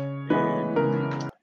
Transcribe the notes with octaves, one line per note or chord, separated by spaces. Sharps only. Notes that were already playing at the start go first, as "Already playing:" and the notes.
Already playing: C#3 C#5
E3 G#3 B3 B4
C#3 A#4